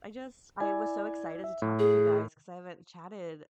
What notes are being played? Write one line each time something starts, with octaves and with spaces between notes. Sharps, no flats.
E4 D5 G#5
E5
A2
G#4